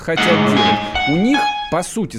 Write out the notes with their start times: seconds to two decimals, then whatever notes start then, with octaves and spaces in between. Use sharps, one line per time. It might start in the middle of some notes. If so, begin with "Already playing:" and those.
0.17 A2 G#3 D#4 F#5
0.57 G#5
0.95 F#5
1.34 G#5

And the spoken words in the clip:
хотят делать. У них по сути,